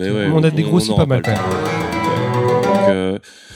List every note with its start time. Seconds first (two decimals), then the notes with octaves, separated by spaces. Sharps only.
1.24 E5
1.36 F#2
1.51 D#3
1.65 E3
1.80 F2
1.92 E4
2.04 E3
2.16 B2
2.34 B2
2.48 B3
2.63 G3
2.75 G3